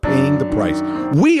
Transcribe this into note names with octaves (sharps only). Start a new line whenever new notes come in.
F#2 D4
D#3
C4